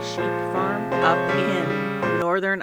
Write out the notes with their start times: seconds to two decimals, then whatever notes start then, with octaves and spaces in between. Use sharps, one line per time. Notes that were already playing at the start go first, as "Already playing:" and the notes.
Already playing: A#2 F3 G#3 C#5
0.18 A#2 F3 G#3 C5
0.54 C3 F3 G#3
0.91 C3 F3 G#3 C5
1.02 C#5
1.12 C5
1.29 C#3 G3 C#5
1.65 C#3 G3
2.02 A#2 G#3 C5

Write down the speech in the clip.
sheep farm up in northern